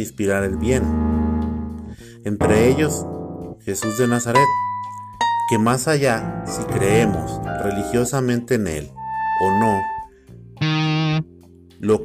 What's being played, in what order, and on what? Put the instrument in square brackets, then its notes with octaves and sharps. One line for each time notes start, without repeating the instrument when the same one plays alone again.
[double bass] D#2 G#3
[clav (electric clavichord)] F2 D3 E3 G3 D#4
[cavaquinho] D5
B5
A#5
[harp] A1 F3
A2 C#4 B4 D5 D#6
C2 A2 D#4 F4 C#5
E3 G5
G4 G#4 D#5 F5 F6 F#6
D#4
[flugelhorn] A5
[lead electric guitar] D#3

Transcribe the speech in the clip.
inspirar el bien. Entre ellos, Jesús de Nazaret, que más allá si creemos religiosamente en Él o no, lo